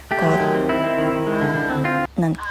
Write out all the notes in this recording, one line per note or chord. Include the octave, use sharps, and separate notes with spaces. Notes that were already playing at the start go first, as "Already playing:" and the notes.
A3 G4
F#3
D#3
C4
C4 E4
C4
D#3
D#3
G#3
D3
D3
C4
C4 F4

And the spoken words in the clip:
こうなん